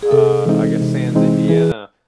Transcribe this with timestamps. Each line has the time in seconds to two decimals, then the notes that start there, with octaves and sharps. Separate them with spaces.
0.03 G#4
0.11 C3 A4
0.46 E3 G#3 C4 D#4
0.81 C3
1.15 E3 G#3 C4 D#4
1.48 E3 G#4